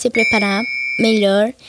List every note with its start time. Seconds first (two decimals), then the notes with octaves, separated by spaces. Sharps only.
0.15 C#7 D7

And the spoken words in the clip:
se preparar melhor.